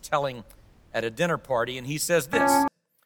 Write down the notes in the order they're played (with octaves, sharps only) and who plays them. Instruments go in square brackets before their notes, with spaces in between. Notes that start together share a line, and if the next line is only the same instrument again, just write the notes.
[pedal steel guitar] C#4 [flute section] F4 A5 D6